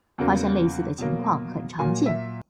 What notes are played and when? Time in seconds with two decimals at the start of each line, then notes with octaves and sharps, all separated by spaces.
0.18 E2 C#3 F#3 A#3
0.98 B2 F#3 A#3
1.79 A#2 F#3 A#3 G#5
2.06 E5